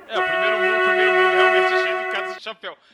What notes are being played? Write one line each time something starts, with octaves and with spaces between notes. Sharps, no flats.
F#4 E5